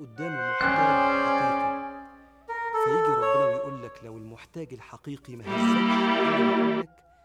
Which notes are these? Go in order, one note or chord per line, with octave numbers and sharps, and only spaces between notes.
C5 F#5
C#4 G#4 D5 G5 F#6
A#4
A4
C#5
G3 A#3 E4 G4